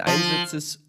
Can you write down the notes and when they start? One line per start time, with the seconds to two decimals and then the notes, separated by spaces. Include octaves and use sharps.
0.07 F3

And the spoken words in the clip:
Einsatzes